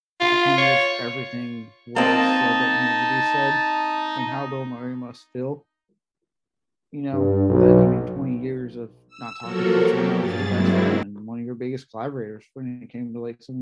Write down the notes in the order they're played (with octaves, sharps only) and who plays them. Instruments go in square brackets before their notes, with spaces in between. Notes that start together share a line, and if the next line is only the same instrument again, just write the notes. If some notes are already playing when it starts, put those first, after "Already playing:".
[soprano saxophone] F4
C#5
[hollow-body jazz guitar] A#3 C4 [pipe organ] D#4 [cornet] A5
[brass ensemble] G2
B1
[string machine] E6
F3 F#3 A#3 F#4 A4 A#4
F#3 G4
G2 G#4 A6
F#3 G#3 A#3 C4 E4